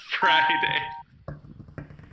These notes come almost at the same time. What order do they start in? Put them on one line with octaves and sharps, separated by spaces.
A#5 G6 G5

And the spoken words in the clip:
Friday.